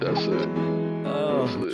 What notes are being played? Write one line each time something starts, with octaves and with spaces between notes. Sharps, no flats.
E3 G#3
F#3 B3
E3 G#3
G#3 C#4
F#3 B3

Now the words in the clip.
That's it. Oh, That's lit.